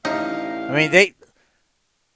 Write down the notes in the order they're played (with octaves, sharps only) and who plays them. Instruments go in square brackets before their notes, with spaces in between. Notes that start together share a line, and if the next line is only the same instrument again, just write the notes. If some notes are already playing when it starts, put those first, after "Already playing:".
[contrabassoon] A1 [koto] D#4 [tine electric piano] G4 D5 E5 [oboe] F5